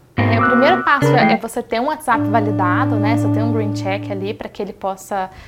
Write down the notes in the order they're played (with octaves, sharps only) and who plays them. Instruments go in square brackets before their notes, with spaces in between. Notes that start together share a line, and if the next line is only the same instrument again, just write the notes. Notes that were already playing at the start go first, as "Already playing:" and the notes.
[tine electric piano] G#2 [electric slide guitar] B2 A#3 C4
[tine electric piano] D6 E6 F#6
[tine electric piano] C#3 A#4 [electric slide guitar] D4 B4
[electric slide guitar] E3 G#3 [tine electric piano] A3 G5 C7
[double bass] A2 D4